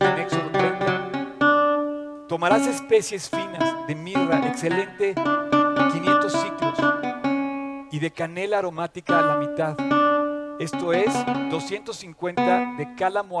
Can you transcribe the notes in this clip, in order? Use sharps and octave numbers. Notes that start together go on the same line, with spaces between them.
G3
F#3
E3
G3
F#3
G3
F#3
C#4
D4
C#4
E4
E4
C#4
C#4
B3
F#3
E4
D4
D4
D4
C#4
D4
E4
E4
E4
D4
B3
C#4
D4
C#4
D4
C#4
B3
C#4
B3
B3
C#4
B3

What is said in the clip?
en Éxodo 30. Tomarás especies finas de mirra, excelente 500 ciclos, y de canela aromática a la mitad. Esto es 250 de cálamo